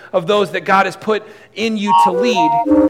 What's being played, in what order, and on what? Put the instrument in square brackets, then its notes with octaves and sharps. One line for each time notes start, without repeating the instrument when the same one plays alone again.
[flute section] G#5 A#5 C#6
F#4 G4 B4
F5 A#5
D4 D#4 G#4 C5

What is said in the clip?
of those that God has put in you to lead,